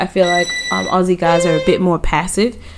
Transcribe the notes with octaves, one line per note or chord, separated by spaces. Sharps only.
B6
C5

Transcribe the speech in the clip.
I feel like um, Aussie guys are a bit more passive